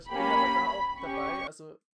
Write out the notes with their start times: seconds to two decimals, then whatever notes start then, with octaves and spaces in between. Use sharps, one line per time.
0.10 A#3 C#4 G4 B5
1.00 C#4 G4 C#6